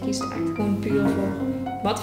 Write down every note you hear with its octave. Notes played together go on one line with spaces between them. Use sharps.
C4
D#6
E3
D7
C#3
F#1
C4
F#5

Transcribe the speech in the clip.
kiest echt gewoon puur voor wat